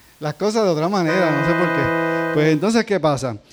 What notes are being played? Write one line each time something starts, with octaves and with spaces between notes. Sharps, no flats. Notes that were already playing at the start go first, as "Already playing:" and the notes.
E3 B4 C5 D#5